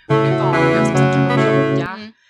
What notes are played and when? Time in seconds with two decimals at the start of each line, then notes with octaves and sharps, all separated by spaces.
0.10 A2 C#3 A3
0.31 F#4
0.52 E2 E3 C#4
0.73 A3
0.94 F#2 C#3 F#3
1.16 C#4
1.30 B3
1.36 A2 A3 F#4
1.58 C#4